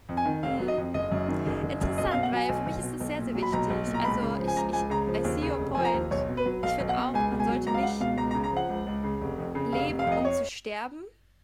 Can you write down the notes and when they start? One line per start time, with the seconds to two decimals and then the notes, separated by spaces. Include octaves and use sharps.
0.09 F2
0.17 G#5
0.25 D#3
0.43 F1 F5
0.60 F#3
0.68 D#5
0.78 F2
0.94 F#1 D#5
1.12 F#2
1.28 D#3
1.47 F#1
1.63 F#1
1.81 F#2
1.98 B1 D#5
2.11 F5
2.14 B2
2.23 F#5
2.32 F#3 G#5
2.49 B1
2.66 B1
2.83 B2
3.00 B1
3.19 A#2
3.35 F#3
3.42 B5
3.52 B1 A#5
3.70 B1
3.87 A#2
3.94 A#5
4.04 C#2 B5
4.21 C#3
4.38 F3
4.47 G#5
4.56 C#2 A#5
4.73 C#2 G#5
4.90 C#3 A#5
5.07 F3
5.24 D#2
5.42 C#3
5.59 F1
5.75 F3 G#5
5.85 A#5
5.94 D#2
6.11 B1 C#5
6.29 B2
6.37 B4
6.46 F#3
6.63 B1 F5
6.80 B1
6.89 F#5
6.97 B2
7.14 C#2 G#5
7.31 B2
7.40 G#5
7.49 F#3
7.66 C#2 A#5
7.74 F5
7.83 C#2 F#5
8.00 B2 F5
8.17 C#2 A#5
8.31 A#5
8.34 C#3
8.44 A#5
8.53 F3 F#5
8.69 C#2
8.87 C#2
9.04 C#3
9.21 F1
9.38 F2
9.55 C#3
9.73 F1 F5
9.89 F1
9.99 F5
10.07 F2 D#5
10.25 C#5